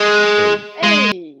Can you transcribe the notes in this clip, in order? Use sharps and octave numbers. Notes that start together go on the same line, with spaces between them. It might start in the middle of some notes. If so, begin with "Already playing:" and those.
Already playing: G#3
G#3